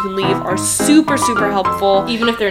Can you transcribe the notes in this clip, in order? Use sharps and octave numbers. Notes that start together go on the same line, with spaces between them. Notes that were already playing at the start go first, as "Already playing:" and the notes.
Already playing: C6 E6
C3 E3 B3
G#2
E3 G#3 C4
G#2 B5 D6
B5 D6
E3 G#3 C4 D6 F6
F2 C6 E6
E3 B3
D6 F6